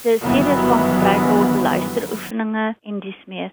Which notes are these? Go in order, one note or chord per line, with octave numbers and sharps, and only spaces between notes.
G1 G2 D#3 E3 F#3 B3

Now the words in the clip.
Die CD's kan gebruik word vir luisteroefeninge en dis meer.